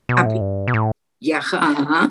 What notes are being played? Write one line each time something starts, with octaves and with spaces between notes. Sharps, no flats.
B2
A2
G2
B2
A2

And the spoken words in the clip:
அபி யகா